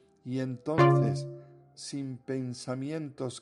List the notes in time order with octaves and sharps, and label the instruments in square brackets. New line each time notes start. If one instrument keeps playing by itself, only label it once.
[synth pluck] C#3 F4 D5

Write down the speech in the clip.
y entonces, sin pensamientos